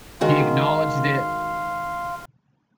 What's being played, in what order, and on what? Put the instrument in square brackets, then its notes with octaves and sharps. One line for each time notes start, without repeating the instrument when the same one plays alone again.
[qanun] D#3 G#3 F#4 [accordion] F5 C6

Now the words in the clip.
He acknowledged that